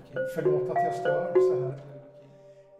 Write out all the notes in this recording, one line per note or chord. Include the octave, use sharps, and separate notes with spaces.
C5
F#4
F5
C5
F#4